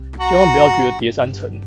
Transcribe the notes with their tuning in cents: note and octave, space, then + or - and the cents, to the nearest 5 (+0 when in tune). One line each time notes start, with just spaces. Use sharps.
F#4 -5 A#5 +0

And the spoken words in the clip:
千万不要觉得跌三层